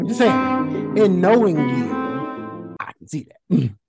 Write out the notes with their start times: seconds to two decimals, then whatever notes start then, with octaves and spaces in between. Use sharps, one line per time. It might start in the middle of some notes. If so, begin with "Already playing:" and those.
Already playing: A#2 G3 E4
0.10 B3
0.25 G2 C4
0.41 G2
0.58 D#3
0.74 G#3
0.91 C3
1.07 C3
1.22 F3
1.40 G#3
1.55 B3 F#4
1.71 E3
1.88 A3 C4
2.04 C#4
2.20 D#4
2.37 A2
2.52 F3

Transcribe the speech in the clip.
I'm just saying, in knowing you, I can see that.